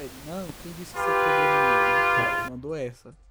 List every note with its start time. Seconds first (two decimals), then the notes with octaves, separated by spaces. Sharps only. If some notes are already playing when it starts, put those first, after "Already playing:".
0.96 F4 G4 B4